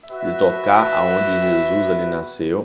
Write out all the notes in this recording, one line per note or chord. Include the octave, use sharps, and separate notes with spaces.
F#4 B4 E5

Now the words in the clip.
de tocar aonde Jesus ali nasceu.